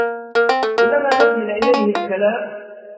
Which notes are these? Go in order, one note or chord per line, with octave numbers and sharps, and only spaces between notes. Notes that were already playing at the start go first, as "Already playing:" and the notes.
Already playing: A#3
A#3
C4
A3
A#3
C4
A#3
C#4
C#4
F4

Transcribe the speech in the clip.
كلما نقل إليه الكلام